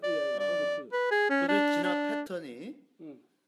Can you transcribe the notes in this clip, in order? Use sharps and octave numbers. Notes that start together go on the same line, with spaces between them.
D5
D5
B4
G#4
C#4
D4
D4